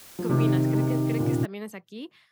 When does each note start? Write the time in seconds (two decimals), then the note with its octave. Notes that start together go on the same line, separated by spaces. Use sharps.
0.19 F3
0.29 C3 D#3
0.74 C3 D#3
1.19 A#2 C#3